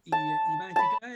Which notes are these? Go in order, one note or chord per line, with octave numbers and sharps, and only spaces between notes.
A5
A5 B5